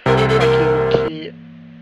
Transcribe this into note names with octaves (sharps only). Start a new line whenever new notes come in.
C2 C3 A#4
A4
A4
A#4